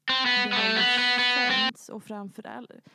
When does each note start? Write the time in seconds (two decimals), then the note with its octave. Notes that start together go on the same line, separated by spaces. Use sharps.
0.09 C4
0.26 B3
0.52 B3
0.56 A3
0.76 B3
0.98 B3
1.19 B3
1.50 C4